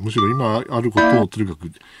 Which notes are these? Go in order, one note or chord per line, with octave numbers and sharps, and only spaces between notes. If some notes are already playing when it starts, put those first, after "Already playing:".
D6
A#3 E4 D5 B5 G6